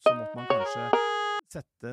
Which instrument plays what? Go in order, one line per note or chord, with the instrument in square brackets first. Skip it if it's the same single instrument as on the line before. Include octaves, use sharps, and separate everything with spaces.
[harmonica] D#4 [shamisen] D#5
[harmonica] F#4
[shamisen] C#5
[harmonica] A#4
G#4
[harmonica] G#4 [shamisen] A#4